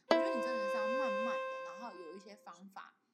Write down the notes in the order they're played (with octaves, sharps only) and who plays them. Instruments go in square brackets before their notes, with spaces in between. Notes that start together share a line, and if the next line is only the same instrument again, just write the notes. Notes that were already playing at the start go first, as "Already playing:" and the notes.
[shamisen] E4 [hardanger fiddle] C5